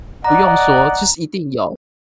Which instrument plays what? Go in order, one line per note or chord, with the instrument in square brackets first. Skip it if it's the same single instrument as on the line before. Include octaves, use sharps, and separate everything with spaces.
[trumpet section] D5 D#5 F#5 [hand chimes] A#5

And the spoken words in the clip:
不用说，就是一定有。